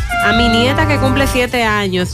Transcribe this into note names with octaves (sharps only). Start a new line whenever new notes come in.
G#2 F5
G3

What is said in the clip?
A mi nieta que cumple siete años,